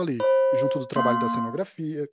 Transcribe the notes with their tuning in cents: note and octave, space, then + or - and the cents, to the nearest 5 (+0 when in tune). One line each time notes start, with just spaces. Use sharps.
C5 +25 B5 +0
A#3 +0 F5 +0 C6 +0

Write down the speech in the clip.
ali, junto do trabalho da cenografia,